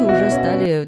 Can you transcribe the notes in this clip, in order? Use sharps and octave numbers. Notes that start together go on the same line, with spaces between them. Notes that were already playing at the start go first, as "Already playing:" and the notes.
Already playing: B2 E4
F#4
C#4